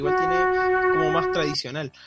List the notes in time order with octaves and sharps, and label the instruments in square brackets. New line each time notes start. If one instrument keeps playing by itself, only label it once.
[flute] F#4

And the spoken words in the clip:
igual tiene como más tradicional,